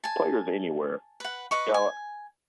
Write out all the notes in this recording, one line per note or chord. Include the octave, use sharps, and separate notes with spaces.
G#5 A5
B4 F#5
B4 D#5 C#6
G#5